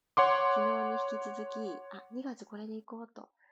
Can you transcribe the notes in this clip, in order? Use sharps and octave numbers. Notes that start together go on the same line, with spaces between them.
C#5 F#5 C6 D6